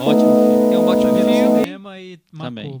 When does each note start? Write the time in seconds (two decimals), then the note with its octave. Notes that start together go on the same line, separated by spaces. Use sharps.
0.06 A3 B3 D#4